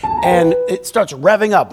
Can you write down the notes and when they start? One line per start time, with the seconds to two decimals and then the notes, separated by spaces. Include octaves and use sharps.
0.03 A5
0.10 G#5
0.17 A#5
0.24 G5
0.31 B4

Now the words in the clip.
and it starts revving up.